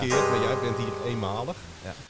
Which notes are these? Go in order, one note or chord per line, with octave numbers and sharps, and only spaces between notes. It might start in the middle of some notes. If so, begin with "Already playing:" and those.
G2 G#3 C5 D#5 F5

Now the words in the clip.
keer, maar jij bent hier eenmalig. Ja.